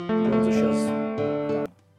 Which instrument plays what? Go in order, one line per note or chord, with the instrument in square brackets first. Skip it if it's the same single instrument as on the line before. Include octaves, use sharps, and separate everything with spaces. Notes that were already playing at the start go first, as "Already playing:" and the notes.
Already playing: [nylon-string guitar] F3
[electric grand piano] A3
[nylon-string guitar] D#2
[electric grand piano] A3
[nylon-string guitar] D3
C4
D3
A4